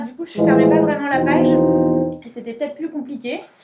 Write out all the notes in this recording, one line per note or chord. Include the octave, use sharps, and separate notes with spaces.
A2 E3 F3 G#3
E2 B2 F3 C4 D#4